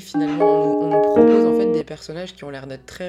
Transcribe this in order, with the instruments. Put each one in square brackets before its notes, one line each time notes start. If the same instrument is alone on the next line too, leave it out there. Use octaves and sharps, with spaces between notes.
[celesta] D4
G#4 D#5 G#5
D4
G#4 D#5 G#5
[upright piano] A#3 [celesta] D#4